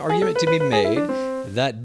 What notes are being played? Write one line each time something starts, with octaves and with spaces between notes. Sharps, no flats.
G#4
A4
B4
B4
B4
G#4
E4
D4
C4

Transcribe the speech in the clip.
argument to be made that